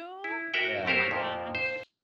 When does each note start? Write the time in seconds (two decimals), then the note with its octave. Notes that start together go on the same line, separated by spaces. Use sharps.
0.24 E4
0.54 F#4 A#4 E5 F#5 G5
0.86 A3 G4 A#4 C5 C#5
1.11 F2 A#2 F3
1.55 C5